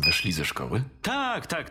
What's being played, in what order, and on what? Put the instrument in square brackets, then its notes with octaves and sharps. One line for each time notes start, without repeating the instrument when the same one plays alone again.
[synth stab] D#7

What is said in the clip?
weszli ze szkoły? Tak, tak,